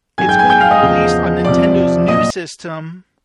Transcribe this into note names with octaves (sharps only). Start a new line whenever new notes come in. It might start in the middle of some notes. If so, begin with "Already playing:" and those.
G#2 D#3 F#3 G#5 G#6
G5 G6
G#5 G#6
G5 G6
F5 F6
D#5 D#6
E2 C#3 F3
F2 C3 F3 D5 D6
A#2 F#3 D#5 D#6